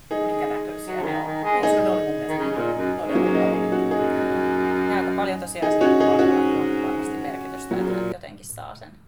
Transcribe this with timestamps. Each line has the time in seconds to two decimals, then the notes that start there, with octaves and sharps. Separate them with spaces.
0.11 G#3 D#4 G#4
0.86 F#3
1.01 C#3
1.06 D#3
1.26 D#3
1.44 G#3
1.63 D#4 G#4
2.29 D#3
2.39 C#3
2.51 C#3
2.57 A#2
2.77 F#2
2.96 G#2
3.09 C#4
3.15 F#3 A#3
3.26 C#4
3.34 A#3 D#4
3.53 D#4 G#4
3.72 C#4 F#4
3.91 F#2 D#4 G#4
5.62 D#4 G#4
5.81 C#4 F#4
6.00 D#4 G#4
6.19 G#2 C#4 F#4
7.71 A#2 F#3
7.78 C#3
7.87 A#2